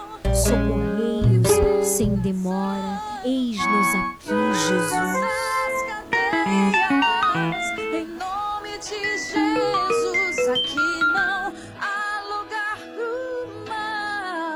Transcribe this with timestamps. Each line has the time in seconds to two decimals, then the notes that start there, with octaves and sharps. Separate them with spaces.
0.25 A#1 G3
0.45 G#3 C#4
1.22 A#2 C4
1.45 F2 G3 G#4
1.62 C#4
2.01 B1 F3
3.59 F#3 B3 E4 G#5 C#6
4.28 A2 D#4 G#4 B4
4.90 D4 F#4 F#5
5.14 C5 C6
6.13 A#4
6.33 E4
6.46 G3
6.74 A5
6.90 C#4
7.02 A#5
7.23 D#6
7.35 E3
7.52 F5
7.78 A4
9.04 B6
9.36 D#4
9.56 B4
9.74 D6
9.90 A#4
10.14 C7
10.38 B4
10.55 G7
10.77 F6
11.01 F6
11.17 G6